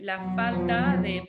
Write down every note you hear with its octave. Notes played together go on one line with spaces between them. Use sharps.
E2 B2 F#3
F3
F#3